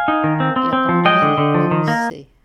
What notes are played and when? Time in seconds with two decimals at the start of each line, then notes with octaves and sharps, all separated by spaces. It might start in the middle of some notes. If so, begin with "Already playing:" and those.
Already playing: F5 G#5
0.08 D#4
0.24 D#3
0.40 C4
0.56 C4
0.73 C4
0.89 F3
1.05 G#3 D#5 G5
1.22 D3
1.38 D3
1.54 F3
1.71 D#3
1.88 A#3